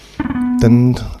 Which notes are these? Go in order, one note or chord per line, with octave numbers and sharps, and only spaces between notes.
D4
B3
C#4
B3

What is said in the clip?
dann